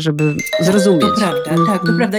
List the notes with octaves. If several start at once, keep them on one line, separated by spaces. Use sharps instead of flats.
E7
C7
D#5
C5
D#6
B4
D6
F#6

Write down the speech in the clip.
żeby tak, zrozumieć. To prawda, mm, tak, to mm. prawda.